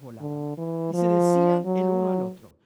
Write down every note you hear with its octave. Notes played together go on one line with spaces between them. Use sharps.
D3
E3
F3
F#3